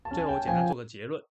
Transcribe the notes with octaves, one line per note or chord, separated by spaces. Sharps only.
A5
C#4
G#5
G5
F3 G#5